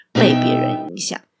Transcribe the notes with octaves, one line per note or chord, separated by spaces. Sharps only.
B2 B3 D#4 G4 E5 G5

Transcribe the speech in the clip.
被别人影响。